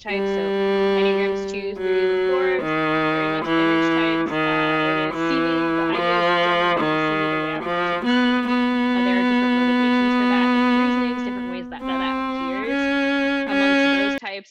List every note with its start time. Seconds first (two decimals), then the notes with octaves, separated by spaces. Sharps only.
0.11 G3
1.78 F#3
2.62 D#3
3.45 E3
4.29 D#3
5.14 E3
5.96 F3
6.80 D#3
7.63 F3
8.06 B3
8.48 B3
11.83 C4
12.67 C#4
13.49 C#4